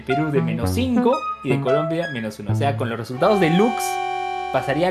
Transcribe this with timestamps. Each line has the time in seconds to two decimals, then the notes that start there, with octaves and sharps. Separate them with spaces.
0.10 F5
0.36 E3
0.63 F#2
0.96 B3
1.13 D#6
1.50 C#3
1.67 E5
2.01 G#6
2.49 A2
3.17 F#4 G5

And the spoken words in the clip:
Perú de menos 5 y de Colombia menos 1. O sea, con los resultados de Lux pasaría